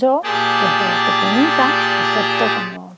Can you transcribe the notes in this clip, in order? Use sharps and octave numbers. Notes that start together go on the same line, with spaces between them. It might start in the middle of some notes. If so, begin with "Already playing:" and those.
A#2 G4 G#4 D5 G5 A5